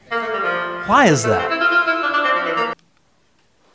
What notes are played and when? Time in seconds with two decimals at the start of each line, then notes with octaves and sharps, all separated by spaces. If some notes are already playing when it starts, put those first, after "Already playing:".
0.11 A#3
0.22 A3
0.33 G3
0.43 F3
1.07 E3
1.23 A3
1.39 C4
1.50 E4
1.61 F4
1.71 F4
1.87 E4
2.03 D4
2.13 D4
2.24 C4
2.35 F3
2.46 E3
2.57 A#3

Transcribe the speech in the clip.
Why is that?